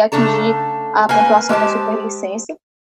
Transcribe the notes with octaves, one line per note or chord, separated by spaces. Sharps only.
C#3 A3 D4 A4 A#5
A#3 B4 G#5
G#3 G4 C5 A5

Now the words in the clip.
atingir a pontuação na superlicença.